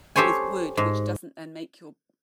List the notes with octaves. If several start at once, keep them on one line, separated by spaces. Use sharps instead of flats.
G4 A4 C5 C#5 G#5
G#2